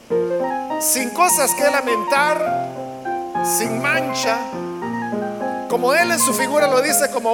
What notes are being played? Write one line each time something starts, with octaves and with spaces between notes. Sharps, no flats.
F3 A#4
C5
C4 A#5
G#5
D#4 A#5
G#3 G#5
F3 A#5
A#5
C4
A#5
F4 C6
A#5
F3
A#5
D#5
C3 F5
C4
F4 G5
F3 G#5
C3
C4
C6
C4 A#5
F3
A#2 A#5
A#5
G#5
G#3
G5
C4 G#5
F3
A#2 A#5
C6
G#3
A#5
D#3 G5
G#3 F5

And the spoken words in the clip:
sin cosas que lamentar, sin mancha, como él en su figura lo dice, como